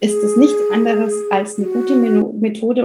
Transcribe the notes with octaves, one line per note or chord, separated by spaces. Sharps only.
G#4
F#4